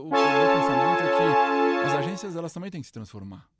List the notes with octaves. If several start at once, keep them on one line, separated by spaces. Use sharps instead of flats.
C#4 F4 A4 C#5 G#5 A5